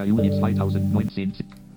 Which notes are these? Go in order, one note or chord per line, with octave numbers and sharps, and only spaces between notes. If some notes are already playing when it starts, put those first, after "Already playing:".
G2 D3 G3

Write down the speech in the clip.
Juli 2019.